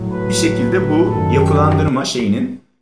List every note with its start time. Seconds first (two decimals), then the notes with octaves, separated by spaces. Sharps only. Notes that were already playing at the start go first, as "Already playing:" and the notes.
Already playing: A2 F#3
0.12 B4
1.08 F#2 D#3 F#3 A4
1.41 G4